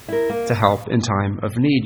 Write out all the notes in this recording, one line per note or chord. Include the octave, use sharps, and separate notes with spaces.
E4 A#4
A#3